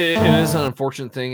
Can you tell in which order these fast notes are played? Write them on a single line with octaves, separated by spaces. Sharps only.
A3 G2 D#3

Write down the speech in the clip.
it is an unfortunate thing.